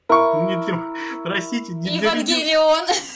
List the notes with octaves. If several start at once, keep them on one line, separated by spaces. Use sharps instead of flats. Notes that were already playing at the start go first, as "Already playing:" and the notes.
E4 A#4 C#6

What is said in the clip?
ну не для, простите, не Евангелион.